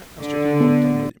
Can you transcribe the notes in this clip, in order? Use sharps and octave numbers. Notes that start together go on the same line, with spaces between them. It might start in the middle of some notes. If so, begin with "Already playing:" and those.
D3
B3